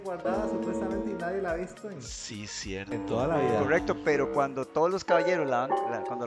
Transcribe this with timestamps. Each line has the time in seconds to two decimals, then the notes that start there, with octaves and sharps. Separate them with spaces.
0.25 A2 A#3 C#5
2.85 G2
3.31 D3
3.61 G2
4.03 C2
5.08 D#4 E4 G#4 C5 C#5
5.70 E4 F#4 G4 D5 G5 C6